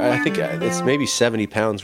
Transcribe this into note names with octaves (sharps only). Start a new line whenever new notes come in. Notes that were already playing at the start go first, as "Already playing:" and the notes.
Already playing: D4
B3
G3 A3
E3
D4
E3
F3 C4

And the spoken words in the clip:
i think uh, it's maybe 70 pounds